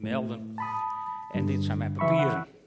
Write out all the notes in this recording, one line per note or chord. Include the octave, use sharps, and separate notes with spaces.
A2
A5 B5 D#6
G2 D3
C#3 E3 E5 B5 C#6
F#5